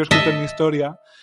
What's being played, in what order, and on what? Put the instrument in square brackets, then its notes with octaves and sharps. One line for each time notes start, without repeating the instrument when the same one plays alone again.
[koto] D#5 E5 A5